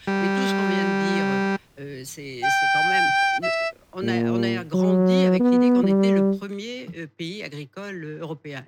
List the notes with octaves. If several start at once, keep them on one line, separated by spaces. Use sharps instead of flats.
G3
G5
E5
A#2
F#3
B3
G3